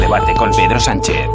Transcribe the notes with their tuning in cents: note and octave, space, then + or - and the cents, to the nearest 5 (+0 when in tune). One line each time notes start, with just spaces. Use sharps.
A5 +0 E6 +0